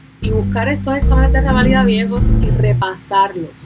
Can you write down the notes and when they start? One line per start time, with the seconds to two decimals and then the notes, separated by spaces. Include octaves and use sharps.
0.22 G1 B3
1.02 B1 D#3
1.48 D2 G#3
1.61 G3
2.16 D1 A1
2.42 B2 F3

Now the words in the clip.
y buscar estos exámenes de revalida viejos y repasarlos.